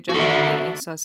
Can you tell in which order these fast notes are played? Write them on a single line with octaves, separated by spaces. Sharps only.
F#4 A4 E5